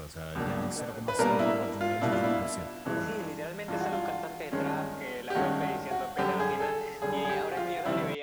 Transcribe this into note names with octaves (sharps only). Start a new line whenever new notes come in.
C#2 B2 F#3 A#3 D4
B4
B2 G3 A#3 D4 A#4
E4
F4
B2 G3 A#3 D4 E4
F4
E4
G2 E3 G#3
G2 E3 G#3 F4
F#4
F4
G2 D#3 G#3 C#4
G4
G2 D#3 G#3 C#4 F#4
F#4
F#2 D3 G3 G4
G#4
A4
F#2 D3 G3 G#4
G#4
G4
F#4
F4
F2 C3 D#3 G3 C4 E4